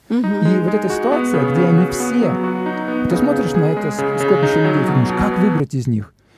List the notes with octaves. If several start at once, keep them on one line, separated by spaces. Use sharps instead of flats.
D#4
G#3
G#3
F#4
B3
C#3
C#3
F#4
B3
F#3
F#4
D#4
B3
C#3
C#3
G#4
G#3
C#3
C#3
D#4
F#3
B2
B2
B3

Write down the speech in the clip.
Мгм. И вот эта ситуация, где они все, ты смотришь на это скопище людей, ты думаешь, как выбрать из них?